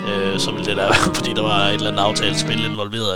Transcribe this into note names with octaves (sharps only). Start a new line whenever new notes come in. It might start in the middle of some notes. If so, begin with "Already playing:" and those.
Already playing: F#2 C#3 F#3 G3 A#3
A#3
C#3 F3
F#2
F3 A#3
D#4
G3
D#3
G#3 A#3
D#4
G3 A3
G#3
D#3 A3
A3 A#3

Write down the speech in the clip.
Øh, så ville det da være, fordi der var et eller andet aftalt spil involveret,